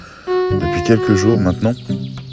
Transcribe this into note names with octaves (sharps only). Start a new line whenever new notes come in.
F#4
F4
F#4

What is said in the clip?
depuis quelques jours maintenant.